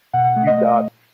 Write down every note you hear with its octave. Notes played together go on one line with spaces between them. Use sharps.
B2 F#5
A3
D#5
A3